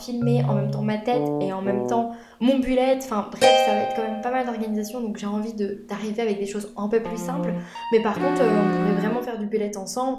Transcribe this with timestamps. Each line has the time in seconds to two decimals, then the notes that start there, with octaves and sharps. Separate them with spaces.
0.22 C#3
0.48 C#5
1.13 D3
1.64 B2
3.41 C5 D#5 G5
7.05 F3
7.75 A#5
8.16 F3 D4 F#4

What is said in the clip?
filmer en même temps ma tête et en même temps mon bullet. Enfin, bref, ça va être quand même pas mal d'organisation. Donc, j'ai envie d'arriver avec des choses un peu plus simples. Mais par contre, euh, on pourrait vraiment faire du bullet ensemble.